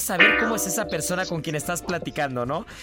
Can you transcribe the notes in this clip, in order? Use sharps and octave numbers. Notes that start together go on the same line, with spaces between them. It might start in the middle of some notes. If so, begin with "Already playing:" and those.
D4 D#4 F4 F#4 B4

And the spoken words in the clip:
saber cómo es esa persona con quien estás platicando, ¿no?